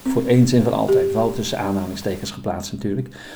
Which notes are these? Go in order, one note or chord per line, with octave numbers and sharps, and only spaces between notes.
C4
G4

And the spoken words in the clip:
Voor eens en voor altijd. Wel tussen aanhalingstekens geplaatst natuurlijk.